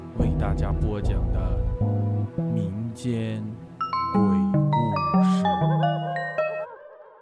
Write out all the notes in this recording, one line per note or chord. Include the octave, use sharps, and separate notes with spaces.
E1 D2 D#3 B3
E1 A1
G#2 A#3 D4
E3
E6
C6
G3
D3
A#5
D6
F#3
G#5
D#3
F5
A#6
D#5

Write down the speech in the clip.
为大家播讲的民间鬼故事